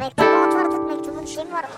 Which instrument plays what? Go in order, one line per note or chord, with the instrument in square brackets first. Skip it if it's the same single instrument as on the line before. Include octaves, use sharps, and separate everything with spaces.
[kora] D4 E4 G4 A4